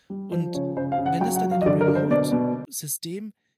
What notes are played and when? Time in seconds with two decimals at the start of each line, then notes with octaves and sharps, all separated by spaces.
0.10 G3
0.32 F3 C5
0.54 C#3 C#5
0.77 C#3 C5
0.92 F5
0.98 C#3
1.06 F#5
1.21 F#3 G5
1.36 F#5
1.44 F#3
1.51 F5
1.61 D#5
1.66 D3 D5
1.81 A#4
1.88 D3
1.95 C5
2.10 B2 D5
2.32 B2